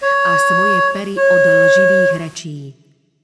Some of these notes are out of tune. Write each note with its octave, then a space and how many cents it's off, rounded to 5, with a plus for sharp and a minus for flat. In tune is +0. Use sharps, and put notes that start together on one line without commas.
C#5 +10
C#5 -20